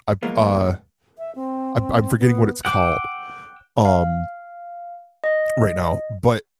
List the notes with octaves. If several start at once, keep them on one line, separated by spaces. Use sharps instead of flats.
F3 F#3 G#3 A#3 B3
E5
C4
B3
F#5 G5 D6 E6
F5
D#5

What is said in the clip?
I uh, I, I'm forgetting what it's called, um, right now, but